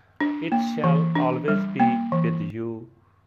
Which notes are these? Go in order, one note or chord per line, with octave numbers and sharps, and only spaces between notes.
D4
A#3
E3
D4
G3
A#3
E3